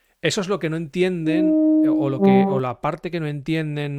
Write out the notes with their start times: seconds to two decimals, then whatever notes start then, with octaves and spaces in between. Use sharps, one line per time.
1.25 D#4
2.20 G3